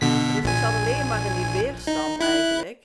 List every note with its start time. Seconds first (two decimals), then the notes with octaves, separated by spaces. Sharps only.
0.01 B2 D3 B6
0.44 A#1 G#5
1.87 D#4
2.21 E4 F#6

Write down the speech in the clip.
ja. Dus ik zat alleen maar in die weerstand eigenlijk.